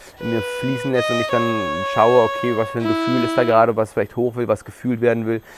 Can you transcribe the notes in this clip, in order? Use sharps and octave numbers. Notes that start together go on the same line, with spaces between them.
B4
D#5
C#5
E4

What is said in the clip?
in mir fließen lässt und ich dann schaue, okay, was für ein Gefühl ist da gerade, was vielleicht hoch will, was gefühlt werden will,